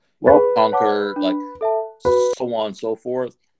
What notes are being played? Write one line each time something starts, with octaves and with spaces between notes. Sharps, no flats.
G#4 B4
C#5 F#5 A5 D6
D4
A4 E5 A5
F#4 B4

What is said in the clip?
Yeah. Concord, like so on and so forth.